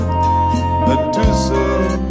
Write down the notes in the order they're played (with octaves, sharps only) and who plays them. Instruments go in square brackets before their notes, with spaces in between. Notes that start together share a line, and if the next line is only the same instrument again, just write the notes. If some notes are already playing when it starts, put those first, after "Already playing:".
Already playing: [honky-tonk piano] D#4
[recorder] A#5
[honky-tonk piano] D#4
[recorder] C#5
C5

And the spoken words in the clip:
at tu sung